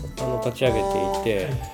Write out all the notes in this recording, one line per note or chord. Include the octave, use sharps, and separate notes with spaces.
A3
G3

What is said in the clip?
あの立ち上げていて、はい、